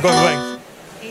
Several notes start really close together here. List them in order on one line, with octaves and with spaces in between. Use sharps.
B3 F#4 D5